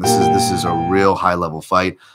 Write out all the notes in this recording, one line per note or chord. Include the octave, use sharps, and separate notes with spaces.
A#2 G3 A#3 G5
G5
G5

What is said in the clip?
This is this is a real high level fight.